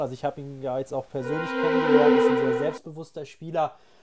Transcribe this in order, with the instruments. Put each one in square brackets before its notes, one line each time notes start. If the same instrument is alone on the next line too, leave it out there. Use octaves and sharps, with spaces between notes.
[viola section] C4 A#4 B4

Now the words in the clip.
Also ich habe ihn ja jetzt auch persönlich kennengelernt, ist ein sehr selbstbewusster Spieler.